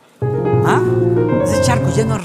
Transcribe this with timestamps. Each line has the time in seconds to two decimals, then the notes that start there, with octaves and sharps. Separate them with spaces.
0.22 C2 G#4
0.34 F3 A#4
0.45 G#4
0.53 C2
0.69 A#2 F#4
0.86 A#1
1.01 F3
1.16 D#3 A#4
1.28 F#1 C5
1.40 C#5
1.48 F#2 C5
1.65 F1
1.81 C#3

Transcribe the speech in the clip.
¿Ah? Ese charco lleno de